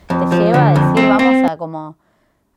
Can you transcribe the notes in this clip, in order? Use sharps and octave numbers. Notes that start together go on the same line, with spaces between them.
F2
F3
D3
F2
C4
C4